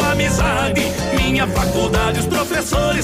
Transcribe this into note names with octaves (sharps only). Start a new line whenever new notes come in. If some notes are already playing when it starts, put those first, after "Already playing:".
Already playing: F#3
D3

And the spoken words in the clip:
amizade. Minha faculdade, os professores